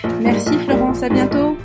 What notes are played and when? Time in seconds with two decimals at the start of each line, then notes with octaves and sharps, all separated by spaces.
0.04 A#1
0.25 G#2 G3 A#3
0.46 A#1
0.68 G#2 G3 A#3
0.89 A#1
1.10 G#2 D#3 G3
1.31 A#1